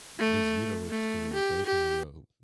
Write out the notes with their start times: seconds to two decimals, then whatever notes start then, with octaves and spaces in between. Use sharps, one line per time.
0.19 A3
0.90 A3
1.34 G4
1.66 G4